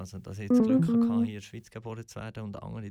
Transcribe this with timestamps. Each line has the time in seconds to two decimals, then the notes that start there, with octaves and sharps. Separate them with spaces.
0.50 B3
0.60 A3
0.69 C4
0.79 E3
0.88 A#3